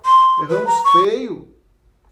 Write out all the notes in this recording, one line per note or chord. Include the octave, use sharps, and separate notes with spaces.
C6
B4
A#5
C#6